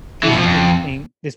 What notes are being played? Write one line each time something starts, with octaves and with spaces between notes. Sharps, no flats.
E3
B2
F2
F3
F2